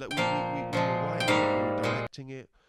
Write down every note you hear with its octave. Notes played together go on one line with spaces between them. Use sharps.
G5
A#2 F3 A#3 F5
A#2 F3 G#3
G5
G#2 G3 A#3 F5
A#2 G#3